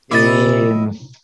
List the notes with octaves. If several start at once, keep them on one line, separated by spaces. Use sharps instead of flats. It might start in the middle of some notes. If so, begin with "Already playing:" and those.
C3 E4 D#5 D6 A6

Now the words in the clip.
Eh,